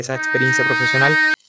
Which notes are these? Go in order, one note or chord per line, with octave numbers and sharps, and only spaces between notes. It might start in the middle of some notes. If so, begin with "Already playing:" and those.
D#4